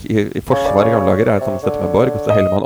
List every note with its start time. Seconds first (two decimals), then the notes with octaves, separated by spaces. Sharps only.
0.51 C#3 C#5
0.65 D5
0.81 C#5
0.96 C#5
1.41 C3
1.63 D3
2.30 D#5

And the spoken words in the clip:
I, I Forsvaret i gamle dager er det sette med borg, og så heller man